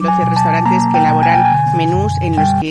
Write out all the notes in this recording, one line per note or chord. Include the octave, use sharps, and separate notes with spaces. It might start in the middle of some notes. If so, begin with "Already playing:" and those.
Already playing: F#3 D6
G#5
B2
A5
A#3 A#5
G5
B2
G#5
G5
G#5
D3
F#2
G3 G5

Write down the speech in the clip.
12 restaurantes que elaboran menús en los que